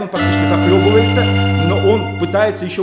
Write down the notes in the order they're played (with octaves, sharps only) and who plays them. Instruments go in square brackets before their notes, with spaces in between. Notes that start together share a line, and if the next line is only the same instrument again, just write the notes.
[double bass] G2 [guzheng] D4 E5 [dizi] F5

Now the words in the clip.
он, практически захлебывается, но он пытается еще,